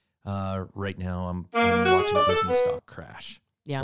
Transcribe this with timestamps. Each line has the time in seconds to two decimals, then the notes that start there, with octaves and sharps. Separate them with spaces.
1.54 A#3
1.70 A#3
1.85 F#4
1.99 G#4
2.14 D5
2.28 A4
2.47 B3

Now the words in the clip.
uh, right now. I'm I'm watching Disney stock crash Yeah.